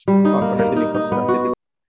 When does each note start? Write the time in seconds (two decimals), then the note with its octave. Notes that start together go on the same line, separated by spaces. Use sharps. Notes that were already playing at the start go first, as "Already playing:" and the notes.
0.08 G3
0.25 D#4
0.42 A#3
0.59 A#3
0.76 D#4
0.95 D#4
1.12 B3
1.28 F#4